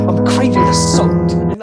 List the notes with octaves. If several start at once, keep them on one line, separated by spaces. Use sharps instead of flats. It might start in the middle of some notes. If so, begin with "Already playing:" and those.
Already playing: G#2 B3
B3
E2 B5
F3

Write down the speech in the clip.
I'm craving the salt." And